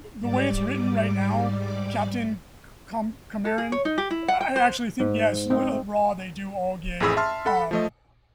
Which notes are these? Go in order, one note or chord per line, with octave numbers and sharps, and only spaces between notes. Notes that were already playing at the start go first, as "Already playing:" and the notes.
G#2 G3 D5 D6
A4
G#4
C#5
D#4
G4
E4
F#5
G5
C5
G#2
C4 D#4
A1 F2 A2 G#4 B5 E6
E5 A5 C6 F6
A4 F#5 B5
F3 A3 D#5